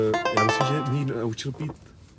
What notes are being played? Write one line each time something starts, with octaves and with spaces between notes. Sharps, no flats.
F4
C5
G4
A4
C4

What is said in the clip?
já myslím, že ji naučil pít,